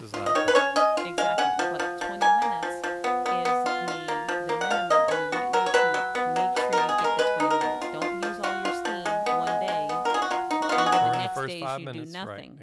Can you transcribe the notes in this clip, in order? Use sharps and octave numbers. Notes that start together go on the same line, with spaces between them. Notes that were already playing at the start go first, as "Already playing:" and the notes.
F4
D#5
D#3 C#5
B4
C#4 C#5
C#4 D#5
F4
G#3 F5
C#4 F#5
F3
F3
F3
A#3 G#5
A#3
F3
F3
B3
B3
B3
F4
F4
A#3
F3
A#3
F#5
F3 F5
A#3 D#5
C#5
C#4 B4
B3 F#4
F#3 A#4
C#5
F#3 B4
F#3
B3
F#3
B2 B4
B2 A#4
G#4
G#3
A#4
G#3 B4
D#4
A#4
B2
F4
F4
F3
F4 F#4
F4
F3
G#3
B3
G#3
G#3
B3
A#4
F4 G#4
F#4
F#3 F4
D#4
F#4
B3 F4
F#4
G#4
F#3 F#4
F#3